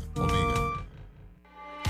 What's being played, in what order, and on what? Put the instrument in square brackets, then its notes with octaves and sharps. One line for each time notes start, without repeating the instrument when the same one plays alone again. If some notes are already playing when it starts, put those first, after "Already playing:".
[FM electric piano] B1 D3 [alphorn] A#3 [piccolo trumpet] D6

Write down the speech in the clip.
Omega.